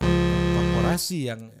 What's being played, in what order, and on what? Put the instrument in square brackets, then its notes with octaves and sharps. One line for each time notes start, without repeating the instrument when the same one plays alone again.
[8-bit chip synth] C#2 F3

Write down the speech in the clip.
kom- ko- korporasi yang